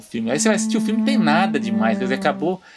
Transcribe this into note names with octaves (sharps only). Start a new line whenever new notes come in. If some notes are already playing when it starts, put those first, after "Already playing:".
A3
G3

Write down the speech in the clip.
filme. Aí você vai assistir o filme, tem nada demais, quer dizer, acabou